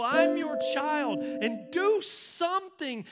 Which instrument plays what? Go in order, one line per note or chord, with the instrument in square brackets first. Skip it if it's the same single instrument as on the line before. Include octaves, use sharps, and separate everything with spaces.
[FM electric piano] B3 C4 D4 C5 E5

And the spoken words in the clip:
I'm your child, and do something.